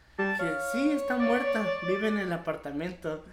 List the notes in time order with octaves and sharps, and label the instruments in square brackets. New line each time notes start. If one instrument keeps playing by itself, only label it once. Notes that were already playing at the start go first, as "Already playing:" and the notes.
[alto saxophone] G3 [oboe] A5
[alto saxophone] C#5 [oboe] F5
[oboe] D5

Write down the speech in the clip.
Que sí, está muerta, vive en el apartamento.